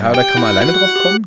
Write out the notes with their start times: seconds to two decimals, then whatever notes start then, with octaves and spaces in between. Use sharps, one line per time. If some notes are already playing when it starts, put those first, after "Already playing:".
0.14 G4 G5
0.37 E4 F#5
0.60 F#4 F#5
0.96 G4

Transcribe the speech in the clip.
ja, da kann man alleine drauf kommen.